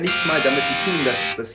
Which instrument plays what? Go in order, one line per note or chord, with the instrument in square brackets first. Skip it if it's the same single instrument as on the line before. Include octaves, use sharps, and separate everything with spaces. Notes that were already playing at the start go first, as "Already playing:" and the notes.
[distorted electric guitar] G4 F5